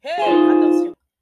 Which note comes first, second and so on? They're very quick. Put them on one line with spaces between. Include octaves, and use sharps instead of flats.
G#4 C5 F4 D#4